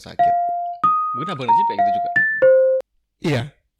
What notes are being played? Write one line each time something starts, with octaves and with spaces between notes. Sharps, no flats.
F5
D#6
A#5
F5
A6
C5